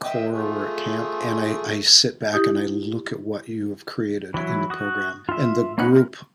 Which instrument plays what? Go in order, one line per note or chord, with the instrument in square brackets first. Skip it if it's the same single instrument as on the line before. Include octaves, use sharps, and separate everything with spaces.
[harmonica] D#5 E5 G5
A3 F4 G#4
[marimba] E4 G4 D#6 G6
[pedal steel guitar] E3 F#3 E4
F#4 D#6
F4 E5
A#3 C#4 D#4 B4 F#5
A#4